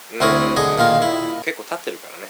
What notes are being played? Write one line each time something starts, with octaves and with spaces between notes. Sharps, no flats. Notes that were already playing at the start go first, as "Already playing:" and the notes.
D2 C4 E4 A#4 C#5 D#6
D3 G#4 D#5 G#5
A#2 D#3 F4 A#4
E4